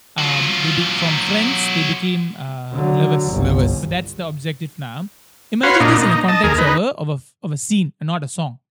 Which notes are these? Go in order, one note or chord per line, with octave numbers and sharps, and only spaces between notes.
F#3 F4
D3 F#3
G1 C2
F#4 B4 C#5 F5 C6
A#2 D4 D#4
D#4
D#5 A5
D#2 G#4 A#4
D#4 B4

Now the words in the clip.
um, they be- from friends they became uh, lovers. Lovers. So that's the objective now. Imagine this in context of of a scene not a song